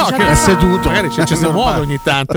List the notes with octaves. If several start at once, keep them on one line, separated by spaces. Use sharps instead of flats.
A#2 D#4 A#5 E6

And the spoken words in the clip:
No, che è seduto, magari ci, ci È si muove ogni tanto.